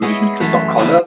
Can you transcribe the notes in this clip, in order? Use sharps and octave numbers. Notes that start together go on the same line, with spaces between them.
G#3 B3 E4 G#4 C#5
F#2 E3 A3
C#3 E3 B3 D4